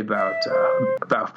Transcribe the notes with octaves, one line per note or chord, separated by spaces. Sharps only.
E5
C5